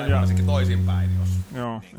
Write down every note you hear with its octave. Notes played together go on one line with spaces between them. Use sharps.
F#2 F#3